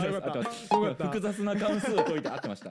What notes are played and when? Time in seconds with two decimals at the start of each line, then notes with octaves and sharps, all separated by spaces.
0.45 A#3
0.71 G#5 A#5
1.98 A#4 A5